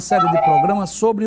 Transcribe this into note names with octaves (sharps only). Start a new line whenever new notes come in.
F#5
E6
G#5
E5
G5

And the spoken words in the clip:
série de programas sobre